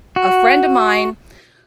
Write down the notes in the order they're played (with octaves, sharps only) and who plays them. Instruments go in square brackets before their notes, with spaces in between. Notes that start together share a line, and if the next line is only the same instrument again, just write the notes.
[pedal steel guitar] F#4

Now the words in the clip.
a friend of mine